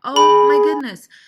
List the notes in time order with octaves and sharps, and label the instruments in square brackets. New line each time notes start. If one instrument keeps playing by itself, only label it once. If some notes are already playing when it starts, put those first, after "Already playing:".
[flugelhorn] G#4 [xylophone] B5